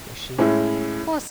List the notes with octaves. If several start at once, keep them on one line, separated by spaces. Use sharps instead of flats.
A2 G#3 C#4 E4